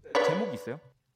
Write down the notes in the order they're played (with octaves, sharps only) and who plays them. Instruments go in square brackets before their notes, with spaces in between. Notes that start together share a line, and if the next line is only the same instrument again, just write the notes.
[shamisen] B4 C#5 D5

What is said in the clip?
제목이 있어요?